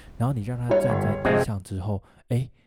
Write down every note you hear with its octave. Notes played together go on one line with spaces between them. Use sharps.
G3 C#5
G1
F2 C3 G#3 C4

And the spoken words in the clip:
然后你让他站在地上之后，诶，